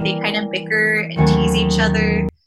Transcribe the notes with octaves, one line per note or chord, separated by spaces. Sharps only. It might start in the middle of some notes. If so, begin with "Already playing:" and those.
Already playing: E3 G3 A#3
D#2 D#3 F#3 A3 C#4